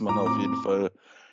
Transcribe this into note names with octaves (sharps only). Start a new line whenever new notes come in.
A2 A#5 D6
C4 A#5 D6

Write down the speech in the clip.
man auf jeden Fall